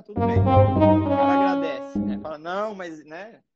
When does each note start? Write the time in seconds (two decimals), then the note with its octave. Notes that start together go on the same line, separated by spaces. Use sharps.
0.16 G2 A#3
0.36 G2
0.46 C4
0.56 G#2
0.76 G2 D#4
1.06 C#4
1.95 G#2